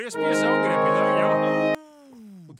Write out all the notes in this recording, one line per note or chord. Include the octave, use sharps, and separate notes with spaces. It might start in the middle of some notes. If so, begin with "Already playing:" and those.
D#3 G#3 C4 D#4 A#4
C#5
D#5